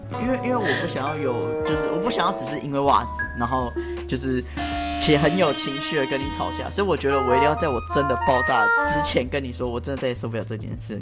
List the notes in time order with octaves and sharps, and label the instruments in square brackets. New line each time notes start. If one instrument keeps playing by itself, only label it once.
[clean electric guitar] C#2 B3
[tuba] A#1
[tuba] D#3 [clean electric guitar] C#4 G5
[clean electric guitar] D4 F4
A2
[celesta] B5
G#6
F4
[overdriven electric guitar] D4 F5
D#4
[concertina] G#4
A#3
D#6
F4
A#5
D#5
A#4
D4